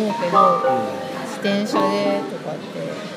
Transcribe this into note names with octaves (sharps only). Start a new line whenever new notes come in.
E5 A#5
G4 D#5 G5 B5 D6 D#6
C5 G5
E5
C#4 D#4 G#4 A5 B5 C#6
C#4